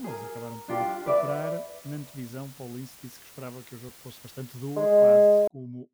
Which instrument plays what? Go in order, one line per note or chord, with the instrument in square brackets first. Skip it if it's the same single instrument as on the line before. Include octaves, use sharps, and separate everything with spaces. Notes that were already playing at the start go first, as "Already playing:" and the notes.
[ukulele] G#4 A#4
D4 F4 G4
B4 D5 E5
[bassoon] G#3